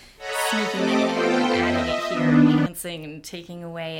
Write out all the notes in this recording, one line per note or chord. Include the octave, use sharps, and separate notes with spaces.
A4 C#5 D#5 F#5 A#5 B5
A3 C4 G4 A4 D#5 D6
B3 F4 A4 C5 G5
D#5 E5
D#3 B3 D4